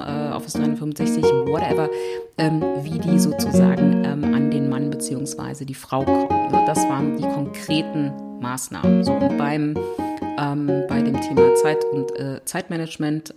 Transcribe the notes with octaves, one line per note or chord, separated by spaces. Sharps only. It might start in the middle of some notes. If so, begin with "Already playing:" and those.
A#3 D#4
A#3 D#4
A#3 D#4
F#4 A#4
A#4
G#4
F#4 A#4
D#4 G#4
C#4 F#4
G#3
A#3
G#3
F#3 A#3
C#4
A#3
G#3
F#3 A#3
F#3 A#3
A#3 D#4
D#4
C#4 F#4
D#4 G#4
D#4 G#4
D#4 G#4
A#3 D#4
G#3 C#4
G#3
G#3 C#4
F#3 A#3
G#3 C#4
C#4
A#3 D#4
F#4 A#4
D#4 G#4
D#4 G#4
C#4 F#4
A#3 D#4
D#4 G#4
F#4 A#4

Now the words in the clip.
Office 365, whatever, ähm, wie die sozusagen ähm, an den Mann beziehungsweise die Frau kommen. Ne? Das waren die konkreten Maßnahmen. So und beim ähm, bei dem Thema Zeit und äh, Zeitmanagement,